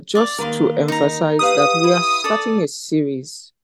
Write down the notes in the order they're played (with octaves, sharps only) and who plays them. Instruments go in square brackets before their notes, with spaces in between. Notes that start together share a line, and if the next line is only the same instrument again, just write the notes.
[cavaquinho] D5 F5
[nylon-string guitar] D#2 D#3 A#4 [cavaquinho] F5 C6
[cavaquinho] D#4 A#5
[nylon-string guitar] G4 B4 F5 [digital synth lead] D#6
[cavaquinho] E4
A4 D5